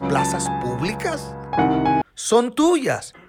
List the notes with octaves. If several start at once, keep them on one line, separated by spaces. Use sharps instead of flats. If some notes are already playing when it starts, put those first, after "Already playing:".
Already playing: C#2 C#3 F#3
A5
G#5
G#5
C2 C3 D#3 F#5
G#5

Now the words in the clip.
plazas públicas? Son tuyas,